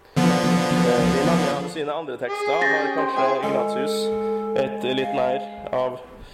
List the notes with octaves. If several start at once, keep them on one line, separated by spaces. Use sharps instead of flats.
D3 F3 B3
G#4
C#4 G4 A4 C#5 G5 A6 A#6
C5 G#5
C4 E4 G#4 G5 G#5
G#3 A4
F5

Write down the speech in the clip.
Eh, I mange av sine andre tekster har kanskje Ignatius et litt mer av